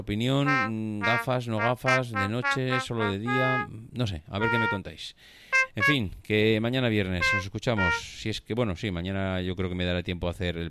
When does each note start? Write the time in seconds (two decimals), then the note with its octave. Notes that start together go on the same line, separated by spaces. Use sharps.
0.46 C4
1.02 A#3
1.59 A#3
1.87 C4
2.15 C4
2.44 C#4
2.71 C4
3.00 A#3
3.27 G#4
4.40 A#4
5.52 C5
5.81 C#5
7.21 C5
7.78 A#4